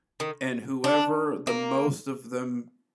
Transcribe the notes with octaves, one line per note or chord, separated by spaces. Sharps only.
D#3
D4
A#3